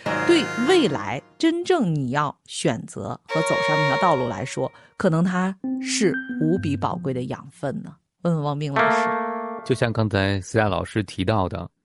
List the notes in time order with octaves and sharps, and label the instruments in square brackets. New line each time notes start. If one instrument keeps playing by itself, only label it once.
[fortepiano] G#2 [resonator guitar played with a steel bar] D#3 F#3 D#5 [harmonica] F4
[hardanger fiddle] A#4 C#5
[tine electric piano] C4
G6
B3
G2
F3
[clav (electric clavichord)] A3 A#3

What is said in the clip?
对未来真正你要选择和走上那条道路来说，可能它是无比宝贵的养分呢。问问王冰老师，就像刚才思佳老师提到的。